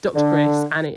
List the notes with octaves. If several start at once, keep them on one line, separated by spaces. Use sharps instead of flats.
D3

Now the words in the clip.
Dr. Chris, and it